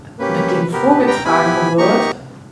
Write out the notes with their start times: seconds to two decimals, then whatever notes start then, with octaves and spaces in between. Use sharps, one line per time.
0.19 A#3 C#4 G4 B4
0.72 B3 G4 A#4
0.90 B4
1.07 G5 A#5
1.25 B3 E4 G4 G#5 B5
1.78 A#3 D#4 G4 A#5 C#6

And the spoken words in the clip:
mit dem vorgetragen wird,